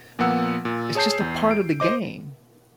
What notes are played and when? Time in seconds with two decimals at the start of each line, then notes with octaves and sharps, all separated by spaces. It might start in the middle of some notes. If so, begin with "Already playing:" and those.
0.19 A#2 F3 A#3 B3 F#5 E6
0.65 A#2
0.95 G#4 C#5 A5 G6 C7
1.20 E2
1.51 D7
1.80 C5 D#5 D6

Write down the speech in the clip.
it's just a part of the game.